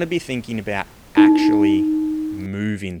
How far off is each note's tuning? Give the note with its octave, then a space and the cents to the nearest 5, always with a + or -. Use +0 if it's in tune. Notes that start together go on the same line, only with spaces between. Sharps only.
D#4 +0